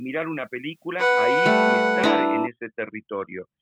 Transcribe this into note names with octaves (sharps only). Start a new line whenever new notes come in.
B4 F#5
G3 A3
D4 E4 A#5